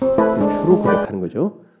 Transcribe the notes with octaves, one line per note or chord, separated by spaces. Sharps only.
C4
A3 E4 A4 B4
G#3 D4
G#3
G#3 B4 D5 G5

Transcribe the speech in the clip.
그걸 주로 고백하는 거죠.